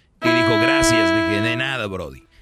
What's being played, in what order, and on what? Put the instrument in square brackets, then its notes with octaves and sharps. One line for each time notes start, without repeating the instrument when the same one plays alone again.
[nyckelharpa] E4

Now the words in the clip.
y dijo, gracias, dije, de nada, Brody.